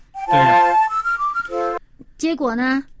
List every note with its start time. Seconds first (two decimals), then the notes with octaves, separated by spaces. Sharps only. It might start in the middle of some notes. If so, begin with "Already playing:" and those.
0.16 G5
0.27 F4 C5 A5
0.89 E6
1.03 F6
1.18 D6
1.34 F6
1.44 F6
1.48 F4 A4 C5 E6